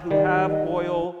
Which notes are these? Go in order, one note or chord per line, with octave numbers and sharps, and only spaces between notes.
D#3 G3 D5
D#5